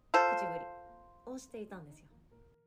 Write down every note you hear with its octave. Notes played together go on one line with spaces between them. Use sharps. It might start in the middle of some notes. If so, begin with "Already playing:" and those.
F4 A4 C5